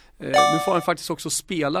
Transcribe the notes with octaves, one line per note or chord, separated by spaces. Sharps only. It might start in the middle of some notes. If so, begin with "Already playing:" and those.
D5 F#5 D6